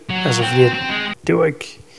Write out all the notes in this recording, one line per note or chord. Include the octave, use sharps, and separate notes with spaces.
F#3
C4
C4
G#3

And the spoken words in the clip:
altså fordi det var ikke...